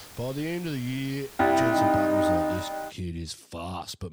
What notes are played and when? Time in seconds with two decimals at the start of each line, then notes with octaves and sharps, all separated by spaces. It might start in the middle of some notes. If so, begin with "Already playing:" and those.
1.39 C2 E4
1.74 D#4